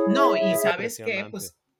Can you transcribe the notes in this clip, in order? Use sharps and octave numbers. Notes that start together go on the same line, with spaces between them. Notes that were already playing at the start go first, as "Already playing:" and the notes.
Already playing: E4 G#4 C#5
D#5
E5
E4 G#4 C#5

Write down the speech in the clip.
no, y sabes qué, pues